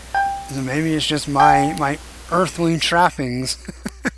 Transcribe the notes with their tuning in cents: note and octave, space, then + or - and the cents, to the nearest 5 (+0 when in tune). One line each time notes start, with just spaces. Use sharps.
G5 +15
G5 +25